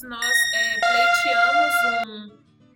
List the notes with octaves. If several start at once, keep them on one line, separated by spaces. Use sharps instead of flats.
A#6
F5